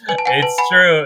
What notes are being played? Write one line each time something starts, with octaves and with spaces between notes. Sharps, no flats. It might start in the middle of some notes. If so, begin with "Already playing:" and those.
B4 G#5
A5
F#5 G#5
B4 A5
F#5 G#5 B5